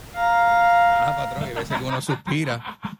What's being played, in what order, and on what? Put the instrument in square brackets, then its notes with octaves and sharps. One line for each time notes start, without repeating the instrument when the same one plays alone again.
[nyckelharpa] F5 A#5